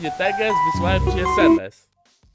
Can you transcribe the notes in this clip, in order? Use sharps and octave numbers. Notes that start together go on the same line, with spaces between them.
F#5
G5
B5
F#2
C2
F#4
C6
E4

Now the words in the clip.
nie teges, wysłałem ci SMS.